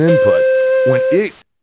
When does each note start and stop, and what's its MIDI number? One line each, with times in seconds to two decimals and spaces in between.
0.08 1.15 72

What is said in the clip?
input, when it